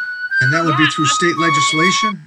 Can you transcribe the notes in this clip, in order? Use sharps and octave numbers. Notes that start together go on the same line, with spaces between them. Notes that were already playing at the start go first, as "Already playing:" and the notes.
Already playing: F#6
G6
F#6
E6
D#6
C#6